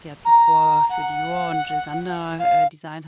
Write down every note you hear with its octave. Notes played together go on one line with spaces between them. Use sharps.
A#5
F#5
F5